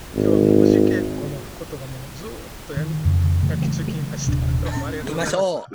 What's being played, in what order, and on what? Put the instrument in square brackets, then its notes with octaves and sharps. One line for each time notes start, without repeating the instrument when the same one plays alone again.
[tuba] G#1
[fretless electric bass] D#3
F2 C#3
C#3 E3 F#3 A3
D#1 C3 D4
C#4